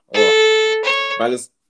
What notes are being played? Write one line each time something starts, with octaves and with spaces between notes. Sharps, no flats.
A4
C#5